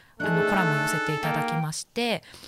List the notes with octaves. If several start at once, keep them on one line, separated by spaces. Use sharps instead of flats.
A3 D4 D#4 G#4 A4 F#6
A#3 G5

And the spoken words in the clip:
あのコラムを寄せていただきまして